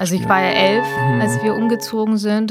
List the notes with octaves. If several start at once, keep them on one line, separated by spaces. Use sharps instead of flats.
C#3 A5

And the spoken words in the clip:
also ich war ja elf, mhm. als wir umgezogen sind.